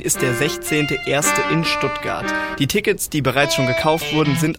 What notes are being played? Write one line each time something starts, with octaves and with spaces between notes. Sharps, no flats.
G3 F4
F5
G3 D4
D4
G3 D#4
E4
G5
D3
E3